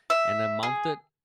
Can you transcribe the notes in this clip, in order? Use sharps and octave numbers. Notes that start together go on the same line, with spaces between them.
E5
G#4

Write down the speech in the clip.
and a mounted